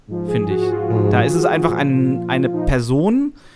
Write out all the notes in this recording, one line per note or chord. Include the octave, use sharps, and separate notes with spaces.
G#2 F3
G#4
F#4
F#4
F4
G#2 F3 F4
A#2 F3
A#2 F3 D#4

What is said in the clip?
finde ich. Mhm. Da ist es einfach ein, eine Person,